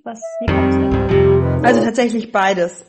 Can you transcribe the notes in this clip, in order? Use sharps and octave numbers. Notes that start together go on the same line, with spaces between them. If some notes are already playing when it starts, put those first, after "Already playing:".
E5
F2 D#3 G3 C4
C#2 G#2
F2 C3 F3 G4
D#3 B4
A#2 C#3 D#4